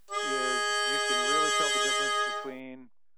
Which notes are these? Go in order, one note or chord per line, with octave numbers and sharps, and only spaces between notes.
G#4 D#5